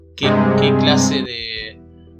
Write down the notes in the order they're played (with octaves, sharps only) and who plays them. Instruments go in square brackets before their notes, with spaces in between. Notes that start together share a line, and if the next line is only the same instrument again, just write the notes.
[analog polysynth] G2 C3 G#3